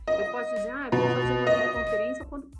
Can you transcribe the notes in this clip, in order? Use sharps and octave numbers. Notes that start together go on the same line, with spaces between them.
D#5
B2
D#5